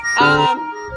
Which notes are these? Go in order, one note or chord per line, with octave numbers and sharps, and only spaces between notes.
D3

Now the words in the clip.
um,